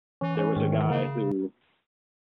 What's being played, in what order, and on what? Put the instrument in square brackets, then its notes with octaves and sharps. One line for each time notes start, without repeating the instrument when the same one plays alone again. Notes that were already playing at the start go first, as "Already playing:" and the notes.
[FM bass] E3 [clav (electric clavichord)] C#4
[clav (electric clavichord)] C#4
[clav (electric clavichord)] G#2 [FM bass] D#3
[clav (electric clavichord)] E3
[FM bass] C#3 [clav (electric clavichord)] A#3